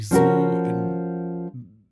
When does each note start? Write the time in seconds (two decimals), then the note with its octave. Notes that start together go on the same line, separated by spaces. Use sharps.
0.11 F3 C#4 F#4 A#4